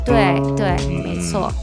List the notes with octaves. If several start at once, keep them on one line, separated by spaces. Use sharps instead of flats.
C#3